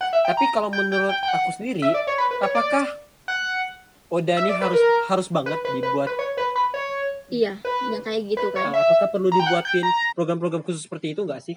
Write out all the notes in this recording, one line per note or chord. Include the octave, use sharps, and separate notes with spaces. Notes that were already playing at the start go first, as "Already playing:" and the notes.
F#5
E5
G5
A#5
G5
G5
G5
G5
F#5
E5
D5
C#5
B4
B4
C#5
D5
F#5
E5
D5
B4
A#4
B4
B4
B4
B4
C#5
B4
B4
C#5
B4
B4
C#5
E5
A#5
G5
F#5
G5
A#5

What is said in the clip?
tapi kalau menurut aku sendiri, apakah oda ini harus harus banget dibuat? Iya, yang kayak gitu kan. uh, apakah perlu dibuatin program-program khusus seperti itu nggak sih?